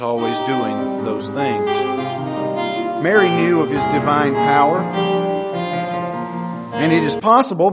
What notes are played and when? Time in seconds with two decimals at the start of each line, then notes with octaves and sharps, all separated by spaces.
0.18 D#4 G4
0.39 D#4
0.58 C4
0.78 G3
0.98 G#2
1.18 G#2
1.37 G#3 G#4
1.58 G#3
1.67 G4
1.77 C4
1.97 C3 F4
2.17 D#3
2.26 D#4
2.37 G3
2.56 A#3 F4
2.76 F4
2.96 F4
3.15 A#2 G4
3.35 A#2
3.55 G4
3.75 C2 G#4
3.95 A#2
4.15 G#3
4.34 A#3 G#4
4.54 D3
4.75 F3
4.94 G3 G4
5.14 D4
5.34 D4
5.53 F3 F4
5.73 F3
5.93 F3
6.13 A#3
6.32 A#3
6.53 A#2
6.72 D#2 A#3
6.93 G#3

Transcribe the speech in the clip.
always doing those things. Mary knew of his divine power, and it is possible